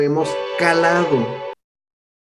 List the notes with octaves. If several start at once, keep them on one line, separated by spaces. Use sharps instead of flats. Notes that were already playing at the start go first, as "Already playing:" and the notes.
G4 A4 B4 C#5